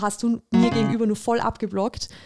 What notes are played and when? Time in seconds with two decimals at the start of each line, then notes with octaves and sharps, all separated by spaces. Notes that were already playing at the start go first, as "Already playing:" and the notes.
0.54 F#3
0.63 F4
0.71 C#3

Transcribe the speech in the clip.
hast du mir gegenüber nur voll abgeblockt,